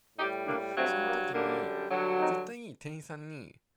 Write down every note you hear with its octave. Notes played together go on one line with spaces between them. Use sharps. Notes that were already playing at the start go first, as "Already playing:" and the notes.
A2 G3 D#4 G4
A#3 D4
G2 F#3 A3 C4
A#3
F#2 D3 G3 A#3 D4
G2 D3 F#3
C4 D#4